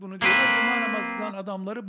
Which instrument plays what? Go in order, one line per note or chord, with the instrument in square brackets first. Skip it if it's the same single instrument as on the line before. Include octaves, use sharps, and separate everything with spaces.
[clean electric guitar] A#3 C4 B4